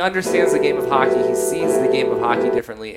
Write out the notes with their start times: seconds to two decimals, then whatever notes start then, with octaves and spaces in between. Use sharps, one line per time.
0.24 F#3 A3 E4 G4 B4
0.92 F#3 A3 E4 G4 B4
1.60 F#3 A3 E4 G4 B4
2.27 F#3 A3 E4 G4 B4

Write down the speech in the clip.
understands the game of hockey. He sees the game of hockey differently